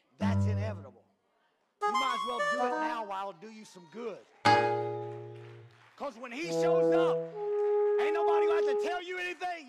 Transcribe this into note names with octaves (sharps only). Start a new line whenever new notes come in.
G2
G#4
C6
C#6
D5
B3
D#4
A#2 G#4
E3
G#4